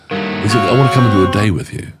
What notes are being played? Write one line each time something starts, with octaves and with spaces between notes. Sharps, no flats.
G2 D#3 F#3 A3 A#3
C#3 F#3 F#4 C#5 F5 C#6
B2 C4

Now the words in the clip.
he said, I want to come and do a day with you.